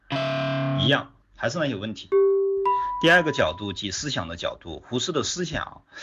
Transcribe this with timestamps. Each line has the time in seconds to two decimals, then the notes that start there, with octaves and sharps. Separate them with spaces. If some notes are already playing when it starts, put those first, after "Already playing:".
0.12 C#3 E5
2.12 G4
2.66 B5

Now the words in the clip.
啊一样，还是那些问题。第二个角度即思想的角度，胡适的思想